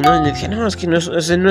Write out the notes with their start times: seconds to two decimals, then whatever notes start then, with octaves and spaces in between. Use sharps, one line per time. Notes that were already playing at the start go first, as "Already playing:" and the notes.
0.04 F#5 D#6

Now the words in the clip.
¿no? Y le dije, no, es que no es, no